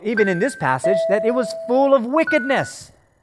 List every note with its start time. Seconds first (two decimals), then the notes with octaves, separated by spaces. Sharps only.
0.17 G6
0.84 E5
2.27 F#6